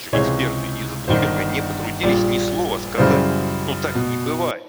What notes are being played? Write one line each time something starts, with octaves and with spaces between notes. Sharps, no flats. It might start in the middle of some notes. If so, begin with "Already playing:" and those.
C#2 C3 E3 G#3 C#5
G1 G2 D#3 C5
A#1 A#2 G3
F#2 C#3 E3 G3 C5
B2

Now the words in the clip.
же, эксперты из Блумберга не потрудились ни слова сказать. Ну, так не бывает.